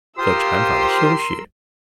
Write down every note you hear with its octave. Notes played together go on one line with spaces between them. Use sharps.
F4 G4 A#4 C5 C6 D#6 E6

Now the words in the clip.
和禅法的修学，